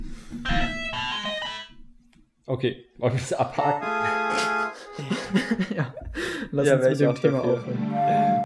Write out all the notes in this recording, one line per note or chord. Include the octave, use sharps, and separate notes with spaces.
C4 F4
E5
B2
G#3
D#5
A4 B5
D4 A4 A#5
A3 F4 G#4 F5 G#5 D#6
G#4
D6
D3 G3 A3
F5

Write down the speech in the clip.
Okay, wollen wir das abhaken? ja. Lass Ja, uns mit dem Thema dafür. aufhören.